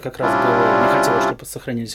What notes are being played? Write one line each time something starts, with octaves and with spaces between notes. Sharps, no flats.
C3 G3 C#4 D4 E4 F4